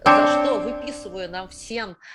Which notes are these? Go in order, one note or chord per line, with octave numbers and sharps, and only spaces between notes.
C4 D4 C5 C#5